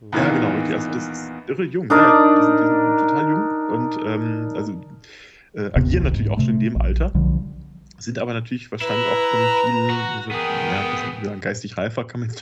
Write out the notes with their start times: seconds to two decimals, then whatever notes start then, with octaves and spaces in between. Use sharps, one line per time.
0.12 E2 A#2 D#3 E3
1.90 D4 D#4 A#4 D5
5.76 G1 D#2 C3 B3
5.98 F1 C2 D#3
6.14 G#2
6.37 C3 A3
6.76 A#1
7.14 B1 D3 F3 G3
8.81 E4 B4 A#5
9.90 F#4
10.31 B3 G#4 A#4 G5